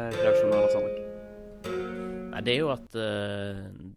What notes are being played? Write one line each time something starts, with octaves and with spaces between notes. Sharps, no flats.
D3 F3
G#3
F#3 A#3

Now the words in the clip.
reaksjoner, Lars Henrik? Nei, Det er jo at uh,